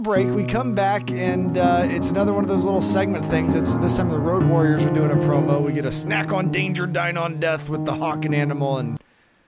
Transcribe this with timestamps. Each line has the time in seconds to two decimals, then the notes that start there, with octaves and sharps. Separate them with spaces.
0.16 B2
0.34 B2
1.08 B2
1.27 F#2
1.45 F#2
1.58 F2
1.64 F#2
1.82 F#2
2.00 F#2
2.19 G#2
2.38 F#2
2.56 F#2
2.74 G#2
2.89 G#2
3.02 G#2
3.16 D#3
3.30 F2
3.48 F#2
3.67 A#2
3.85 B2
4.40 D3
4.60 D#3
4.77 F3
4.96 D#3
5.14 F3
5.33 D#3
6.07 D#3
6.25 D#3
6.44 D3
7.74 D#3
7.91 D#3
8.10 D#3
8.29 D3